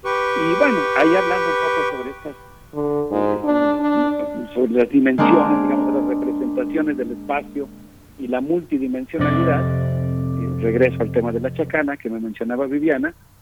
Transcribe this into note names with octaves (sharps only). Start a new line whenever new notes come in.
G4 B4 C#6
D3
G#2
D4
D4
G#3 A#3 C4 D4 G#4 A#4
F2 C3 D5